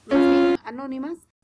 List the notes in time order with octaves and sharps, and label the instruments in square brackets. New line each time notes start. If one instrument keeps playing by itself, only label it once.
[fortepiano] C#4 [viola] F4